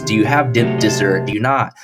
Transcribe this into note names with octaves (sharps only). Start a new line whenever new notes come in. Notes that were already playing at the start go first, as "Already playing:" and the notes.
Already playing: C3 D#3 C5
C#5
C3 F#3 A3 D#5
C#5
D#5
A5